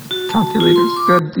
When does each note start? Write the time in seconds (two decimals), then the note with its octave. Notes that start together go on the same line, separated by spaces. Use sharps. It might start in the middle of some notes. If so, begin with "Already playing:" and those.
0.11 F#4
0.29 A5
0.60 F4
0.76 C6
0.96 D6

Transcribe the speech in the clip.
calculators. Good.